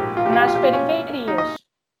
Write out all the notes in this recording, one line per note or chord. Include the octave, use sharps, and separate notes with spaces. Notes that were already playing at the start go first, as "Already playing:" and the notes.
Already playing: A#1 G#2 F3 G#3 G4
F4
G4
F4
G4
F4
G4
F4
C#4
D#4
D#5